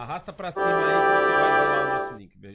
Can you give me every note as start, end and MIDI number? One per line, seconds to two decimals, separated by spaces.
0.57 2.15 38
0.57 2.15 55
0.57 2.15 64
0.57 2.15 67
0.57 2.15 74
0.57 2.15 79